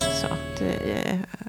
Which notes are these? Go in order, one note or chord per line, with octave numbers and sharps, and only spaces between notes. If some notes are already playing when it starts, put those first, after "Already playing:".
D#1 C#3 E4 C#5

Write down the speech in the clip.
Så, det,